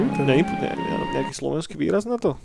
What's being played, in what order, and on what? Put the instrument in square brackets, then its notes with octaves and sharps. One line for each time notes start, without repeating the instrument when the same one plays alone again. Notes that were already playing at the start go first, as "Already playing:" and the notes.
Already playing: [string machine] F3 G#3 C#4
[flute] G#5
G5
A#5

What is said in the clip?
Glitter, ne, ne, ne, nejaký slovenský výraz na to?